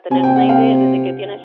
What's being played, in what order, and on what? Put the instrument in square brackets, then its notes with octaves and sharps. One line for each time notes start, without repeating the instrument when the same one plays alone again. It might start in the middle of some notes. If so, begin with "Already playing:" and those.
[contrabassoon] C3 [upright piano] G#5
[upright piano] G5
F#5
F5 G5